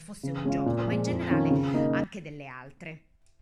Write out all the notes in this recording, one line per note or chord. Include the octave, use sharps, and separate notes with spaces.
C#3
G#3 C#4 F4
A#2
F3 G#3
F2
D#3 C#4 F4
C#3
A#3 D#4